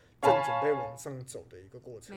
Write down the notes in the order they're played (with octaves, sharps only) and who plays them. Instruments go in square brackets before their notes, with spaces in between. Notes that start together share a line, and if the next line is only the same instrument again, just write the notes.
[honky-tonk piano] C#5 F5 G#5 A5 B5